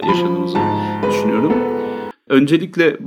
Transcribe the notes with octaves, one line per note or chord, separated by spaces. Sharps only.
A5
F3 B5
G#2 A5
G#3 B4
B3 A4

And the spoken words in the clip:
yaşadığımızı düşünüyorum. Öncelikle